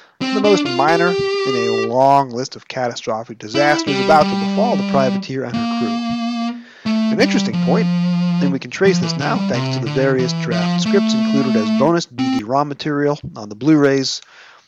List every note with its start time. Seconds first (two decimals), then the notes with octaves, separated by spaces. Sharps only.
0.22 C4
0.44 D4
0.66 F4
0.88 G4
3.55 E4
3.87 G3
4.21 G3
5.54 A#3
6.86 A3
7.20 G3
7.53 F3
8.85 F3
9.02 E3
9.20 D3
9.36 G3
9.53 C3
9.86 D3
10.19 E3
10.51 F3
10.85 A3
12.19 C4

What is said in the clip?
The most minor in a long list of catastrophic disasters about to befall the privateer and her crew. An interesting point, and we can trace this now thanks to the various draft scripts included as bonus BD ROM material on the Blu rays,